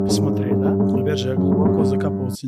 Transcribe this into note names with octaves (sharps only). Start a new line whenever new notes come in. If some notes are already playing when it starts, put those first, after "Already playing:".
Already playing: G2
G#2
G2
G2
G2
G2
F#2
G2
G2
G2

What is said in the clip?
посмотреть, да? Опять же, я глубоко закапываться